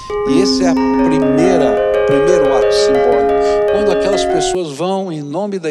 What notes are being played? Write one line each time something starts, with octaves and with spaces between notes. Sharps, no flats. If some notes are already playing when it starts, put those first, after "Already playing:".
Already playing: C6
G#4
C4
C4
C4
G#4 A#5
C4
C#5
G#4
C4 D#5
F#5
G#4 F5
G#4 D#5
G#4 C5
G#4 C#5
G#4 C#5
G#4 C5
G#4 C#5
G#4 D#5
G#4 C#5
G#4 F5
C#4 F5
G#4 D#5
G#4 D#5
G#4
C#5
C#4
D#5
C#4
F#4 F5
F#4 F#5